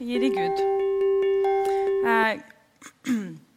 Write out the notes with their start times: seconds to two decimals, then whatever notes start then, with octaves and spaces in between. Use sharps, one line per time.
0.15 G4
0.37 G5
0.58 G4
0.79 G4
1.01 G4
1.22 G4
1.44 G5
1.66 G4
1.87 G4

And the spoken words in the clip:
Gi de Gud. Eh,